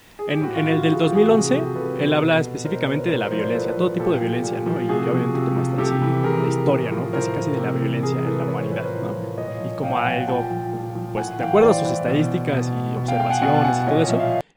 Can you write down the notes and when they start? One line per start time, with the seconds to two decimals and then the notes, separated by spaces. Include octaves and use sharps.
0.19 G#4
0.31 G4
0.41 A2 F#4
0.56 F4
0.63 E3
0.70 F#4
0.79 F4
0.86 A2 F#4
0.92 G#4
1.00 F4 G4
1.08 E3
1.15 F#4 G#4
1.29 C3 F#4 G#4
1.52 F3 G4 A4
1.75 C3 A4 B4
1.98 F3
2.20 B2
2.65 B2 A#4 C5
2.87 B4 C#5
3.09 A2 A#4 C5
3.24 A#4 C5
3.32 F3
3.39 C5 D5
3.54 A2 A4 B4
3.77 F3
3.99 A#2 G4 A4
4.21 F3
4.44 A#2
4.66 F3
4.89 C3 F#4 G#4
5.12 F3
5.35 C3
5.56 F3
5.78 C3 G4 A4
6.01 E3
6.23 C3 G#4 A#4
6.46 E3
6.68 A2
6.91 F3
7.13 A2 A#4 C5
7.36 F3
7.58 C3
7.81 E3
8.03 C3 G#4 A#4
8.25 E3 A4 B4
8.48 A2 C#5
8.60 C5
8.71 F3 B4
8.83 A#4 C5
8.94 A2
9.16 F3
9.37 A#2 C#5 D#5
9.60 F3
9.82 A#2 F5 G5
10.05 F3 F#5 G#5
10.28 A#2 G5 A5
10.50 F3
10.73 A#2
10.95 F3
11.17 A2 F#5 G#5
11.39 E3 F5 G5
11.62 A2 C5 D5
11.84 E3
12.08 B2
12.52 B2
12.97 B2
13.08 F5 G5
13.19 F5 G5
13.30 F#5 G#5
13.42 B2 F#5 G#5
13.54 A5
13.64 F#5 G#5
13.87 A#2 C#5 D#5
14.09 F3 E5
14.20 F5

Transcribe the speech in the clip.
En, en el del 2011 él habla específicamente de la violencia, todo tipo de violencia, ¿no? Y obviamente te muestra así la historia, ¿no? Casi casi de la violencia en la humanidad, ¿no? y cómo ha ido, pues, de acuerdo a sus estadísticas y observaciones y todo eso,